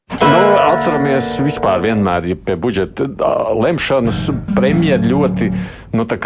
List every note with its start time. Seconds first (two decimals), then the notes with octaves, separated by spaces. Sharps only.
0.20 D3 A#3 B4 E5
4.04 F1 G#2 D#3
4.48 G3
4.69 D1 F#3 C#4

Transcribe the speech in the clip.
Nu, atceramies, vispār vienmēr ja pie budžeta lemšanas premjeri ļoti nu,